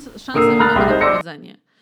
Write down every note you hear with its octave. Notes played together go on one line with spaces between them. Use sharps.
A#2 D3 A#4 D#6 E6 C7
A#5 B5 F6 F#6 A6
C2 G4 G#4 C6
D#4 C5
D5 C6 D6 E6 A#6 C#7